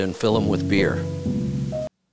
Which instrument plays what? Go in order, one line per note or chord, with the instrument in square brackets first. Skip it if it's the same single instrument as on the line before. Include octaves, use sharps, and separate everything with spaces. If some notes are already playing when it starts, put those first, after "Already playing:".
Already playing: [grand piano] A#4
F#2 C#3 E3
F#2 C#3 E3 B4
C#2 B2 F#3
D#5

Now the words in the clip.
and fill them with beer.